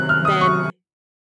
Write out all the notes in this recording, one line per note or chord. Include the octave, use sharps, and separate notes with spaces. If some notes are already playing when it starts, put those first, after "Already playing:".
Already playing: C3 D#3 F#3 C4 F#6
F6
D#6
C#6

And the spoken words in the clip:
then